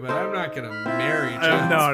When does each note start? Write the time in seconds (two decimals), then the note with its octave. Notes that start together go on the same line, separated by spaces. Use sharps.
0.09 D#4 A4 C5
0.70 B5 F6
0.86 C4 E4 F4 E5 F5
1.52 F3 G3 C4 C5 D5 G5